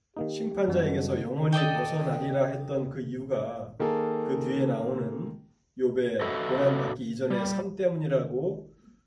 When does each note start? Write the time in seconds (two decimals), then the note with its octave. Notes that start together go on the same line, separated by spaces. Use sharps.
0.17 D#3 A#3 D#4 G4
0.68 F#2 B2 G3
1.53 A4 D5 D#5 G5
3.79 D#3 A#3 G#4 A4
6.21 F#4 A4 B4 D#5 E5
7.30 G3